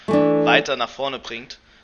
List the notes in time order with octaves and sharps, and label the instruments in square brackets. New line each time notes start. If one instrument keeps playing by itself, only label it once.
[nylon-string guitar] A3
E3
D4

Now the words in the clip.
weiter nach vorne bringt.